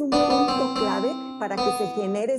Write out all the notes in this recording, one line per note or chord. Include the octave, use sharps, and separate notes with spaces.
B3 D4
B3
C4
C4
B3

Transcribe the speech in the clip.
un punto clave para que se genere